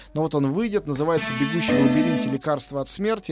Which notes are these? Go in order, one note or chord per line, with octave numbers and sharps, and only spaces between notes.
A3
B3 D4 D#5